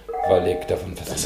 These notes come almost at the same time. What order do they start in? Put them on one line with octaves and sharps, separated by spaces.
A#4 F#5 G5 D#5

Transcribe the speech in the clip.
weil ich davon das fast.